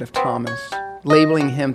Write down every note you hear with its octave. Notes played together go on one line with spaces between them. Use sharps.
B3 C4
C#5
G3
D#5
F#4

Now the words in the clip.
of Thomas, labeling him